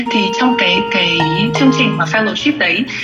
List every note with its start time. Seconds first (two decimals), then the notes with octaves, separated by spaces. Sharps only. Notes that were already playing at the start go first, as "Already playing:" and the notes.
0.06 A#4 A#5
1.20 D#3 A#5
1.55 G#4 C6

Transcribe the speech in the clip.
thì trong cái cái chương trình mà fellowship đấy